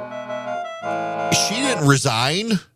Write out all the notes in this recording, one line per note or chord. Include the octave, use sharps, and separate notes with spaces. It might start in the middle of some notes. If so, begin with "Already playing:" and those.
Already playing: B2 G#3
E5
E5
F5
E5
A2 E3 G#3 F5
F5
E5
C5